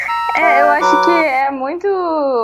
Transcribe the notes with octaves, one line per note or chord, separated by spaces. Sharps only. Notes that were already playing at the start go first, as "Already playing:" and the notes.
A#5 E6
A#3 G4
F#3 B4 D6